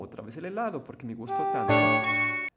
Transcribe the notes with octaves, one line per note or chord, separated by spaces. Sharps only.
G4
A2 D4 C#5
F#4 C#6